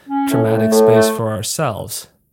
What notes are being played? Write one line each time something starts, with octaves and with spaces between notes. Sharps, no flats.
C#4
A2
A3
A2
A3